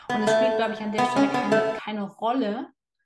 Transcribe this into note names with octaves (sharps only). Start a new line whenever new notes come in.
B3
A3
B3
C#4
B3
A3